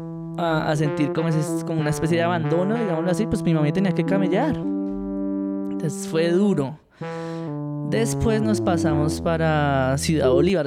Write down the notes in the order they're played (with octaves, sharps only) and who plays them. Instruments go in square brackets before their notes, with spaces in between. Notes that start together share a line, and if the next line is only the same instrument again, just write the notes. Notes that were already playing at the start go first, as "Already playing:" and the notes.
Already playing: [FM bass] E3
[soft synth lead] G4
[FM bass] F3 [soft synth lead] F4
[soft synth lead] F4
[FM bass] F3 [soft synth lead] E4
[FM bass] E3
F3
[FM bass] E3 [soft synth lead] E4
[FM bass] D3
A#2
D3
E3
[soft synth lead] D4
E4
C#4
D4
[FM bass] G3 [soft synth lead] D4
[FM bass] E3
D3
C#3
[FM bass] A2 [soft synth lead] E4
[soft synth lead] F4
E4
[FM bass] G2
F2
E2
[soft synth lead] G4
F4